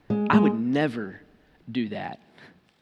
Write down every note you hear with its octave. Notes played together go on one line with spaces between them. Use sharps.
G#3
G#3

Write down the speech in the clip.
I would never do that.